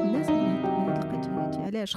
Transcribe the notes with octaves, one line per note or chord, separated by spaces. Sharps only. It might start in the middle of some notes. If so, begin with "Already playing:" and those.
Already playing: F#3 E4
D#3
D#4
C3
F#3 G4
D#3
C3
D#3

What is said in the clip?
الناس من هاد من هاد القضية هادي؟ علاش